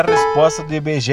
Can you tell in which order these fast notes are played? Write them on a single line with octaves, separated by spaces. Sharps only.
A4 G#5 B5